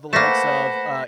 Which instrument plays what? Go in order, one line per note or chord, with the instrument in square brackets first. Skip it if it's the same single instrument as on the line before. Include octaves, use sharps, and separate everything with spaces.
[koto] A3 A#3 [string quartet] B4 C5 F#5 [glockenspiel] A#6 B6 E7